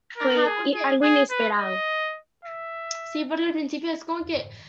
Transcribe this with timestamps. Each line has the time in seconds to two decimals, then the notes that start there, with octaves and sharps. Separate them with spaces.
0.17 A#4
0.46 G#4
0.74 G#4
1.02 G#4
1.30 B4
1.59 D#5
2.45 E5